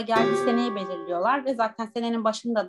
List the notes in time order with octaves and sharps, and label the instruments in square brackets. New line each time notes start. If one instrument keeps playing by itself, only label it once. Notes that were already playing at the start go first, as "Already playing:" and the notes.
[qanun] G4 C#5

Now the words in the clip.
geldiği seneyi belirliyorlar ve zaten senenin başında